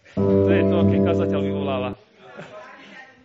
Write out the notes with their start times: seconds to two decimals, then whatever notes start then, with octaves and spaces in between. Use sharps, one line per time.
0.17 G2
0.49 E4
0.82 G2